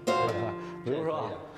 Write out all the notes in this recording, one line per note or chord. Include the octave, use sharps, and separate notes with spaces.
G#2 F#4 C5 F5
F3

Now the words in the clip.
可以啊卖饭。比如说